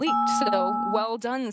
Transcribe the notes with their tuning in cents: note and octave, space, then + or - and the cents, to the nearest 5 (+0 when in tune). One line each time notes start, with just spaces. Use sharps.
A#3 +0 G#5 +0 E6 +0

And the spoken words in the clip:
leaked. So well done,